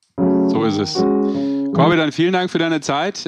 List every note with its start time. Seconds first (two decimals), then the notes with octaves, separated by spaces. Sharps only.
0.18 C#3 F#3 A3
0.56 D#3
0.95 G#3 C#4 F#4
1.34 C#3
1.73 E3 G#3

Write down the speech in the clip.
So ist es. Corby, dann vielen Dank für deine Zeit.